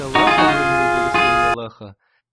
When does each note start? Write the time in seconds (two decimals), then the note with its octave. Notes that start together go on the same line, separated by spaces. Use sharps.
0.15 D#4 F#4
0.27 F4 G#4
0.38 D#4 F#4
0.48 F4 G#4
1.14 F4 G#4